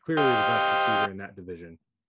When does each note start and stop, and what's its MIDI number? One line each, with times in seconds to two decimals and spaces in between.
0.17 1.05 67
0.17 1.05 72
0.17 1.05 75
0.17 1.05 77
0.17 1.05 79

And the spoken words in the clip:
clearly the best receiver in that division.